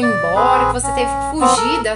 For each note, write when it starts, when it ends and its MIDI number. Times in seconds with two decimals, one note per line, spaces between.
0.02 0.34 74
0.36 0.71 60
0.36 0.71 68
0.36 0.71 71
0.83 1.31 61
1.40 1.55 59
1.40 1.55 60
1.57 1.81 69
1.57 1.81 70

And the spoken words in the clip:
embora, que você teve que fugir da